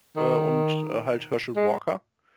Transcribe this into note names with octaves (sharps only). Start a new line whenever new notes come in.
D#3
G#3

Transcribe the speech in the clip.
äh, und äh, halt Herschel Walker.